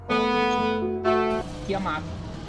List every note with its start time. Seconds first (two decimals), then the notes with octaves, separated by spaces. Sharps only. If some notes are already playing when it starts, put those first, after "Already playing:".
0.09 A3 B3
0.34 A3
0.58 A3
0.82 F#4
1.05 A3 F#4